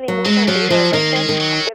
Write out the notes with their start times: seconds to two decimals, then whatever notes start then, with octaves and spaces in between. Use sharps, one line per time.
0.08 F#3
0.26 F#3 G#3
0.48 F3 F#3
0.70 F3 F#3
0.93 D#3 A#3
1.16 G#3
1.29 D#3
1.40 F#3